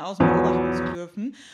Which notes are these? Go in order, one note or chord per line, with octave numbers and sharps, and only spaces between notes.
B1 E2 F3 F#3 B3